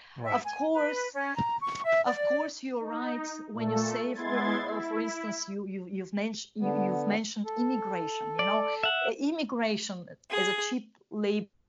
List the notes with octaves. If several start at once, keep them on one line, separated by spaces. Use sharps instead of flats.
E5
G#5
B4
C#4
A#5
C#6
E5
D5
D#4
A#2 A3 A4
G#3 B3 E4 C6 G#6 A6
E4
D3 B3
A4
D5
E5 F#5
G#4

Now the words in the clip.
right. of course, of course you're right when you say, uh, for instance, you, you you've mentioned you, you've mentioned immigration. You know, immigration as a cheap labor.